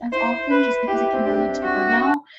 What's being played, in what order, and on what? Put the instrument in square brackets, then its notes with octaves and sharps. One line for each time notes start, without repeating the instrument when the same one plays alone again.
[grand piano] E4 [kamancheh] C5
[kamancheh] B4
[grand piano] E4 [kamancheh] G4
[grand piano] C4
[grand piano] D4 [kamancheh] G4
[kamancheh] F#4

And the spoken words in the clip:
as often, just because it can lead to burnout